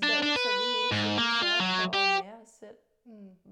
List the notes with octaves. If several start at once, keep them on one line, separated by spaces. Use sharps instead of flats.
D4
D4
B4
G#2
A#3
F4
F#3
G4